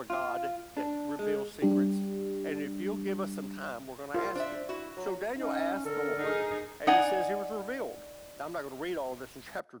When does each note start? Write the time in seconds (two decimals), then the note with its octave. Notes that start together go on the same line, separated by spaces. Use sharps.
0.10 F4
0.77 D4
1.19 G#3
1.62 G3 D4 G4
4.14 C2 F4
4.35 D4 C5 E5
4.69 E4 F#4
4.97 F#3
5.39 C#4 D#4
5.85 D3 A4 A#4
6.19 D#4 G#4
6.87 D#4 D5 F#5 G#5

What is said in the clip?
a God that reveals secrets, and if you'll give us some time, we're going to ask him. So Daniel asked the Lord, and it says he was revealed. I'm not going to read all of this in chapter